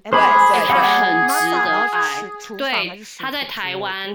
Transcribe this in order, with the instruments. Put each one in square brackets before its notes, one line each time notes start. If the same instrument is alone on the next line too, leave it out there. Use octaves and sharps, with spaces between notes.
[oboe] G#4 [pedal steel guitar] C5 B5 D6
[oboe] G#4 [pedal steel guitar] F#5 D6